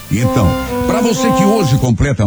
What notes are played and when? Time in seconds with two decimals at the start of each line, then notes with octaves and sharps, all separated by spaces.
0.20 C4
0.68 B3
1.16 C4